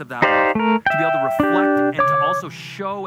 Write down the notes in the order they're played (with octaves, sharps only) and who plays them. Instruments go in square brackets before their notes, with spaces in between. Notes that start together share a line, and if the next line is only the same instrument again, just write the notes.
[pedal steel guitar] D#4 G4 C5 D5 F5
A3 A#4
E5 G5
D4 G4
C#5 D6